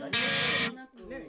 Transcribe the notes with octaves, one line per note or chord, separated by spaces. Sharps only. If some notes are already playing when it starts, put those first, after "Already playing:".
G#3 A#3